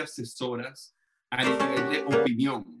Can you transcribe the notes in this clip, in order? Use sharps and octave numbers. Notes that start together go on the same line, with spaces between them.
A3 G4 A#4 C5 D5 A5
A3 C#4 A5
F#4 G4
C#3 G3 A#3 B3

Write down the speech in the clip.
asesoras a nivel de opinión,